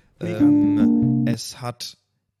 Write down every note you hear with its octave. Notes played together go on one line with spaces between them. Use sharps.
F4
D4
G#3
A#3
C3